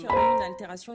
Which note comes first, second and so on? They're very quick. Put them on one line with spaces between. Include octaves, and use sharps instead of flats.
B5 C5 A#5